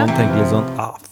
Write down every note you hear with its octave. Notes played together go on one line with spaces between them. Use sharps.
C3 E3
F3